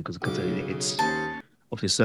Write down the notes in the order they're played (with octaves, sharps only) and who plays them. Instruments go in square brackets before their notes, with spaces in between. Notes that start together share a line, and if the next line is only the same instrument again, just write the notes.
[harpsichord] B1 D6 [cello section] C#3
[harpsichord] D#2 C5 [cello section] A#3 C#4 [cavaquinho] A5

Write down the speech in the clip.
because because it's obviously